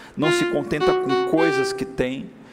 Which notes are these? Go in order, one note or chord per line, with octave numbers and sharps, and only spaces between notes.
F4
F#4
F#4
G4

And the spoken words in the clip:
não se contenta com coisas que tem,